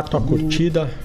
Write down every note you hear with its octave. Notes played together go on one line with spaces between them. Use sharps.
C4
A2
C3
D#3